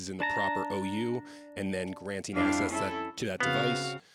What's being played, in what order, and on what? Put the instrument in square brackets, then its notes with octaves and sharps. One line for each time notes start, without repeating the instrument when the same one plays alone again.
[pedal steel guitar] D4 A5 A#5
[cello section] F2 G3 D4 E4 F5
C#4 E4 A4
[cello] C#3 C4 [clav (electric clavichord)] B3 [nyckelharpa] F#4 F5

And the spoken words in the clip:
is in the proper OU and then granting access that, to that device,